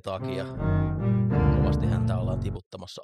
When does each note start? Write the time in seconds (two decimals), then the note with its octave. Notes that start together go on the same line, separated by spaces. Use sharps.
0.18 C3
0.57 F#1 F#2 D#3
0.98 A#2 G3
1.30 F1 C#2 D3 A#3
1.77 F2 A#2 A3
2.20 F#1